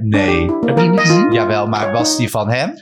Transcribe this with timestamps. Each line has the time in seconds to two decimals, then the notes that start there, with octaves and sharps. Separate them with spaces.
0.14 D4
0.28 G4
0.49 E4
0.63 A#3
0.77 A#4
0.98 D#5
1.10 F4
1.32 F4
1.83 C#5
2.00 D#4